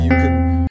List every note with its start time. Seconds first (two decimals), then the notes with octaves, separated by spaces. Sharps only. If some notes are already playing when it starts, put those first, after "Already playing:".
Already playing: E2
0.11 C4